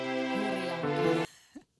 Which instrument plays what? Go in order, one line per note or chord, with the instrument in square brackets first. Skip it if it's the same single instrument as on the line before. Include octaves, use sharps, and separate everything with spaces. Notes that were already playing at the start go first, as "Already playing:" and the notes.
Already playing: [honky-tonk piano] C3 [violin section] E4 G4 C5
[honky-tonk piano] D3 [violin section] B3 F4 A4
[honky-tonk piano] E3